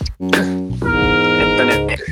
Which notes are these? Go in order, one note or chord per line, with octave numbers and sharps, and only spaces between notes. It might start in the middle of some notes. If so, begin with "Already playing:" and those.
F#2
E2 G#2 A#4 F6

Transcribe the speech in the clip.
えっとね